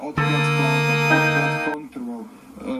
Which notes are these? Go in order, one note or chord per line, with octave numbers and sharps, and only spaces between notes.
D3 A#3 A4 D#6
D#4 G5